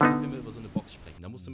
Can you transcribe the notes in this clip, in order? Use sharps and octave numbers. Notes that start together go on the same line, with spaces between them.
D3 B3 D#4